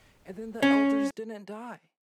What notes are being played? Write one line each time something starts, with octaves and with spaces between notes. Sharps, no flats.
C#4